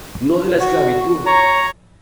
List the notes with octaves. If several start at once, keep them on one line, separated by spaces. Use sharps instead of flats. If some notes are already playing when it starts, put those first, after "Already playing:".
F#4
C#5 A#5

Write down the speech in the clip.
no de la esclavitud.